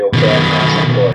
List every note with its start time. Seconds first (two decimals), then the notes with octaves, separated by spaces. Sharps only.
0.13 B2 D#3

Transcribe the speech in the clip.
är också en ensam kvar